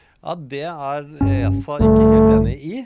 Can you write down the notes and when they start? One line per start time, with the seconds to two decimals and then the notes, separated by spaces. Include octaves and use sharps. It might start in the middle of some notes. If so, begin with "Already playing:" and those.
1.21 F#1 G2 C#4
1.80 A#1 G2 D3 A3